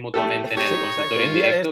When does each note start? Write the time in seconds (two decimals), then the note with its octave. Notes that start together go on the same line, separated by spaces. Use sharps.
0.14 A3 G4 A4
0.57 D#4 G4 C#5
1.17 F4